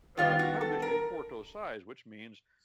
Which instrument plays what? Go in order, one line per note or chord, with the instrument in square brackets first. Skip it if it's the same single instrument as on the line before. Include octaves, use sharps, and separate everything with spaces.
[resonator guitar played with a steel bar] D#3 G3 B3 F4
F#4
A4
A#4